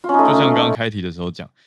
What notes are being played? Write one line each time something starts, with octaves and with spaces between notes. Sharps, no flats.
A3 C#4 D#4 F4